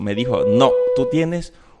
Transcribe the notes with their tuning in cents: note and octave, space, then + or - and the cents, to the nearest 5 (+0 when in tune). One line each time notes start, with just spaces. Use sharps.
B4 +15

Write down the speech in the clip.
Me dijo, no, tú tienes